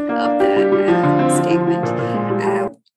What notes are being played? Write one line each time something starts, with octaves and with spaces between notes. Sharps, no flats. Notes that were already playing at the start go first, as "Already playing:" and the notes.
Already playing: D4
A#3
D4
G4
G3
G3
F3
D3
C4
F3
F3
F3
A#2
A#2
G#3
G3
G4